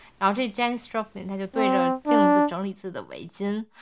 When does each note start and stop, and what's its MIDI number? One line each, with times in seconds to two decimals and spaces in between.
1.56 1.93 60
2.07 2.45 62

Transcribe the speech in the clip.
然后这 Janis Joplin 他就对着镜子整理自己的围巾，